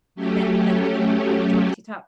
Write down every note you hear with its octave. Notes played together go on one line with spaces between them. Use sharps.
F#3 A3 C#4 G4